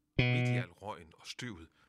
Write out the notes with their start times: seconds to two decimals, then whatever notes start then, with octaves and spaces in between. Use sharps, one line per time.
0.19 B2